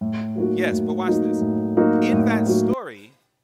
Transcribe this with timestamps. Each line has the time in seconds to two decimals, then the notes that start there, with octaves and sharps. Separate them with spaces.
0.01 A2
0.36 F#3 A#3 D#4 F#4
0.72 A2
1.07 F#3 A#3 D#4 F#4
1.41 A2
1.77 F#3 A#3 D#4 F#4
2.12 A2
2.46 F#3 A#3 D#4 F#4